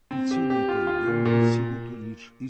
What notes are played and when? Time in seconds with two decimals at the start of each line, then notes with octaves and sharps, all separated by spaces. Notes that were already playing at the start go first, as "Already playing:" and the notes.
0.11 C4
0.31 G4
0.50 G4
0.69 F4
0.87 F4
1.07 A#2
1.25 A#2